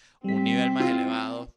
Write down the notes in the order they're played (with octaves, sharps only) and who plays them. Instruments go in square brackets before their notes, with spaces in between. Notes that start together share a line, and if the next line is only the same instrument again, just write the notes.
[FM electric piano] G3 B6 [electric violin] C4
[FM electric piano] E4 [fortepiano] F4